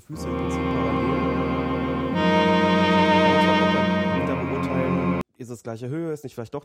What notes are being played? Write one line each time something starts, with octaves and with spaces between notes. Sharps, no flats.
D#2 C#3 F3 C4
F#2 F3 G#3 D#4 A#4
F2 C#3 F3